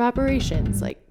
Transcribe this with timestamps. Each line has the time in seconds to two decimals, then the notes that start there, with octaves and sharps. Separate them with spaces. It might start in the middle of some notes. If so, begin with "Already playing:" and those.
0.16 C#4
0.28 D#2
0.40 D1
0.54 G#1
0.65 G3